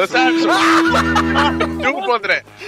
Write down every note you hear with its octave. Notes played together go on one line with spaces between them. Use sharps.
E4
E4
E2